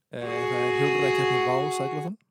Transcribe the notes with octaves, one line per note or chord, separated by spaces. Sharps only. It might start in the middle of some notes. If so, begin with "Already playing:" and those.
F#4 G#4